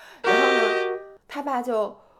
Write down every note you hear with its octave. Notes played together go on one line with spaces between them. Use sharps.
F#4 G4 A#4 D#5